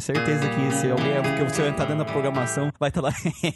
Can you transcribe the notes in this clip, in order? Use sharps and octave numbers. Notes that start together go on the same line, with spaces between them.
A#2 G#4
G3
C#3
E3 G3
C#3 G#4
E3 G3
A2
E3 G3
A2 G4